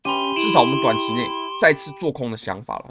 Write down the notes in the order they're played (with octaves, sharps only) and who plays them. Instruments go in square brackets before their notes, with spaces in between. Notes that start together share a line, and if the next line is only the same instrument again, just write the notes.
[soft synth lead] C#4 [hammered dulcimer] G4 [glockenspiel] B5 D#7 [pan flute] C6
[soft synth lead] E4 [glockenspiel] D7 E7 F#7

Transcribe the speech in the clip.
至少我们短期内再次做空的想法了。